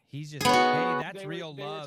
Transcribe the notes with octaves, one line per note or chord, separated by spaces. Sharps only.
B3 F#4 G#4 C#5